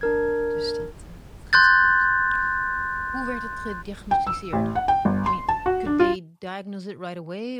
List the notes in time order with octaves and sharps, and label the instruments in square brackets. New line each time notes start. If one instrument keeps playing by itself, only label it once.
[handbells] D4 A#4 G#6
[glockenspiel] C6 F#6 G6 A6
[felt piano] G5
E6
A1
F#5
G5
G1
C6
A5
F#4
D4
F4